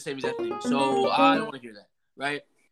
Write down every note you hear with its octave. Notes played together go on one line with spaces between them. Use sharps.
A#4
F4
G#4
B3
D4
A#3
D5
C#4
A3